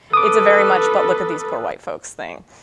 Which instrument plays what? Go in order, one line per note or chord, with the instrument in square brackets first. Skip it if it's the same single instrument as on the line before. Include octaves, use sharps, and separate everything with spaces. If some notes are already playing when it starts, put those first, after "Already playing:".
[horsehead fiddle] A4 B4 [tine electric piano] D6 D#6